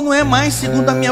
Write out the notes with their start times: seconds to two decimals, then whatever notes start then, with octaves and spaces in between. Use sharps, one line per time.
0.19 A#1
0.60 C3